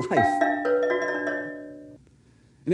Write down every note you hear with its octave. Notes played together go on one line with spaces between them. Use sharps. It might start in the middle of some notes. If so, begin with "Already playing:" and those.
Already playing: F#4
D4 F5 G5
D4 D#5 F5
B4 C#5
D#5
F#4 D5
D#5
D5
D4
C#5 D#5